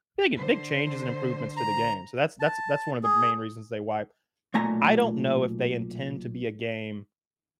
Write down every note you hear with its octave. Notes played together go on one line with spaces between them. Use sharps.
D3 C5
A#5
A5
G#4
B1 A#2 A3 G#5 A#5